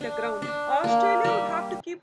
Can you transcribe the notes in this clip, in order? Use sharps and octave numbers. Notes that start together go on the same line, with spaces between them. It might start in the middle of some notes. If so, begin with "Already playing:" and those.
D4
D4
A#3
G3